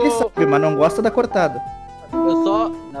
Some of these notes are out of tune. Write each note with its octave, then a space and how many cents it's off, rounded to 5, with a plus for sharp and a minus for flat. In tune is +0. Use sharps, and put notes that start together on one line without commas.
G4 +30
G5 +15
E4 +0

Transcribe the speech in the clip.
ele sabe, mas não gosta da cortada. Eu só. Não,